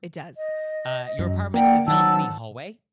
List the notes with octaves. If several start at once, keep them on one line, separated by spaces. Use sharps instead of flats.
D#5
F#2
A#3 D5 F#5 G5
D#3 F#3 F#5 A5 E6